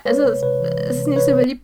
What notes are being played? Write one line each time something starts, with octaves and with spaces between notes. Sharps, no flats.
G#3 B4 C#5
C3
C3 B4 C#5
E3
G#3
C3
C3 B4 C#5